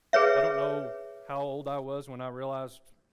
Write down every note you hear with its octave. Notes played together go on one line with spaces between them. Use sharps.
G#4 B4 C#5 E5